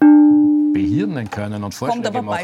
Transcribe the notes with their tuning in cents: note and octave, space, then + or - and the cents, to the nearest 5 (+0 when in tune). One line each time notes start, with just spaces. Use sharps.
D4 +25